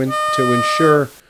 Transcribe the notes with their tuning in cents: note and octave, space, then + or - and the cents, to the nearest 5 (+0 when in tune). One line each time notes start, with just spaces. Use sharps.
D#5 -35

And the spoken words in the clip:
in, to ensure